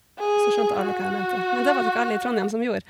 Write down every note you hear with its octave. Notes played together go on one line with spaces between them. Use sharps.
G#4
F#4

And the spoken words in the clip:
og så skjønte alle hva jeg mente. Men det var det ikke alle i Trondheim som gjorde.